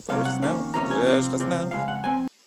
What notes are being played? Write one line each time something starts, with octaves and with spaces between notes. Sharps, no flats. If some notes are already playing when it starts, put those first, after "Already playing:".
C2 C3 F#3 F5
F#5
F2 D#3 A#3 C#4
C#2 C3 F3 A#3 C#4 A#5
G#5
C3 F3 C4
C#2 C3 F3 C4
F2 C#3 G#3 F5
F#5
F3 C4 G#5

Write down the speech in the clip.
צריך סנר, יש לך סנר.